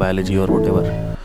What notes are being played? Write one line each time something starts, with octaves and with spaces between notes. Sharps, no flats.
F#2
E3 A3 E4
A1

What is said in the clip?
और whatever